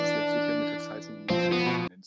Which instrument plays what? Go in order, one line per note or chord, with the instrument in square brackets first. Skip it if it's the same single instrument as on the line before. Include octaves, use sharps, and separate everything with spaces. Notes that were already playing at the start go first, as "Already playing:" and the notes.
Already playing: [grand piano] E3 [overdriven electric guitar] D4
[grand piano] F3 [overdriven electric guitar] C4
[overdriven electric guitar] B3
B2